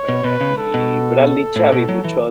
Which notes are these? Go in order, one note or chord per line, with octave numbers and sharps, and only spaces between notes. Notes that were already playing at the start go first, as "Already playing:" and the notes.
Already playing: C#5
B2
B2 B4
C#3
A4
B2
A2
B2
F#3
E3